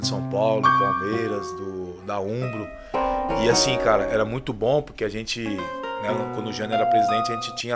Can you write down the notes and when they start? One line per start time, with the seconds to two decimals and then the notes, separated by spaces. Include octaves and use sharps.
0.02 C3
0.64 C#6 D6 G6
1.12 F#4 F5
2.42 D#5 E5
2.94 B3 C4 D4 A#4
3.29 E3 C#4 A#4
3.50 C#4 D#4 F#4
5.45 C#4
5.58 C5
5.83 A#4
6.08 B2
6.72 F5
7.08 D#6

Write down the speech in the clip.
de São Paulo, do Palmeiras, do da Umbro. E assim, cara, era muito bom porque a gente, né, quando o Jânio era presidente, a gente tinha